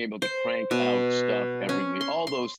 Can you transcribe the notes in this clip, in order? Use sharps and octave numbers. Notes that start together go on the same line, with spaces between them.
C5
B2
C#4
C6
C6